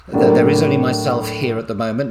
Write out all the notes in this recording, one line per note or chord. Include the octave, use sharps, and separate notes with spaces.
A2 F#3 A#3 D4 G4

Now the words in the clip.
Th- There is only myself here at the moment.